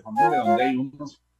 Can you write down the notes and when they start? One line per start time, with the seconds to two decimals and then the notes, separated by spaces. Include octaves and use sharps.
0.16 F4 A#4 C#5 G#5
0.31 F#5
0.44 F4 A#4 C#5 F5
0.58 F#5